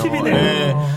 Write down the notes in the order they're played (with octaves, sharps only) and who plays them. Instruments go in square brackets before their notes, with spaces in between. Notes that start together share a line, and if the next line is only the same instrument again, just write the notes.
[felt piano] D#3
E2
F#3